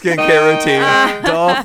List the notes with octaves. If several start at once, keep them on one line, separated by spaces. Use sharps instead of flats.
D#3 D#4 G5
G#3